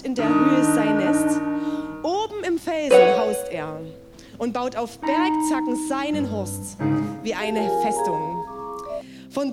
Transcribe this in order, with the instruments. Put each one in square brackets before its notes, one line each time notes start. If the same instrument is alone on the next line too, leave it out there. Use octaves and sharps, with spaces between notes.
[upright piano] D#3 D#6 [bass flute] D4 [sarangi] D#4
[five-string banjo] B4 C#5 F#5
[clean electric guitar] D#4 A#5 B5
G2
G#2 C#3 D#4 G#4 F5
[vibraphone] G4 G#4 F5 A5
F4 G4 A#4 C#5 G#5
G#4 F5 A#5
C#6 D6
D5 E5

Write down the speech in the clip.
in der Höhe sein Nest. Oben im Felsen haust er und baut auf Bergzacken seinen Horst wie eine Festung. Von